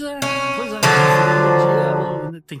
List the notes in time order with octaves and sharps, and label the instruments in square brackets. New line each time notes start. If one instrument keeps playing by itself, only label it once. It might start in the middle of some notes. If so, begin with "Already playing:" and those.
[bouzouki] C#4
D3 F3 F#3